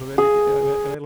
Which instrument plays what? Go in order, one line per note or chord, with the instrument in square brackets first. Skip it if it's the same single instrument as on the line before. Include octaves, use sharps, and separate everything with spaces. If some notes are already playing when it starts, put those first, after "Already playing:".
[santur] G#4